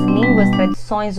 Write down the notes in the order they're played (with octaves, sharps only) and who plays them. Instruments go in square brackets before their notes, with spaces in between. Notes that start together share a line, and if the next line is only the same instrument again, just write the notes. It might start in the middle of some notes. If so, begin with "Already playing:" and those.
Already playing: [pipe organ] B2 [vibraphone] D4
[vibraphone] C4
G3
G3
D4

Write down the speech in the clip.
línguas, tradições